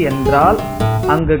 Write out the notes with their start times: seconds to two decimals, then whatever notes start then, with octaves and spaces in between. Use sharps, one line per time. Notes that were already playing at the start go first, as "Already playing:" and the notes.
0.10 C3
0.25 G#4
0.41 G2
0.58 C3
0.80 A2
1.03 F#4